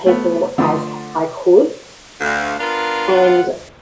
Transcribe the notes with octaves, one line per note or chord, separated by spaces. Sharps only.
A3 B3
D3 F3 A3 C6 D#6
D2 F5
B3 D4 F4 A#4
F#5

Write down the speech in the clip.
people as I could. And